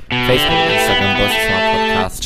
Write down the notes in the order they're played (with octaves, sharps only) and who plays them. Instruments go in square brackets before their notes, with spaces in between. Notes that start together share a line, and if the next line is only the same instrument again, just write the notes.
[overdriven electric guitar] B2
[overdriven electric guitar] D3 [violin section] E4 G4 B4 G5
[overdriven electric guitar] E3
A3
B3
B3
B3
A3
[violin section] G4 E5 A5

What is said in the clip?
Facebook und Instagram, Boys Summer Podcast.